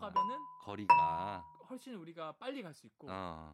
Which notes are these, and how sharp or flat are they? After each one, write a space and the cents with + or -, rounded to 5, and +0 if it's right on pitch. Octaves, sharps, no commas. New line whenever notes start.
B5 +25
B5 -45